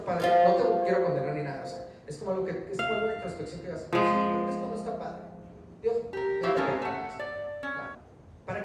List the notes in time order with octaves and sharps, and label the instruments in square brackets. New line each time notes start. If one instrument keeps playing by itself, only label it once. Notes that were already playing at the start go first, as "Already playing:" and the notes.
[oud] F3 G3 F4
[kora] F5
F3 G#3
[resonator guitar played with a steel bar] G4 A#4
E4 F#4 G4 A#4 E5 F5
F3 G#3 C#4 D#4 A4 A#4
A3 F#5
D5
C#4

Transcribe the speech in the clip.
padre, no te quiero condenar ni nada. O sea, es como algo que es como alguna introspección que digas, sí, creo que esto no está padre. Dios, neta, perdóname esto. ¿Para